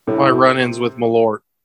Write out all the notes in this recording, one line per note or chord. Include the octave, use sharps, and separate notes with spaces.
A2 C3
C4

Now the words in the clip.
my run-ins with Malort,